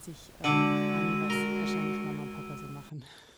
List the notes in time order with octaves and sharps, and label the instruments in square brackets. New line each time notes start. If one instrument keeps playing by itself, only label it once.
[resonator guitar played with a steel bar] D3 [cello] G#3 F#4 [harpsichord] F#5 D6 [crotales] E6 D#7
[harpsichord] A#4 [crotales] G7